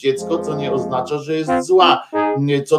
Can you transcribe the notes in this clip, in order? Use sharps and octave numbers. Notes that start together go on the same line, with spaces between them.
F2 F3 G#3
C4 F4
C4 F4
D#4 G#4